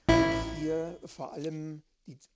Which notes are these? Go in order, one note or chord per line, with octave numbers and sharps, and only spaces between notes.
A1 E4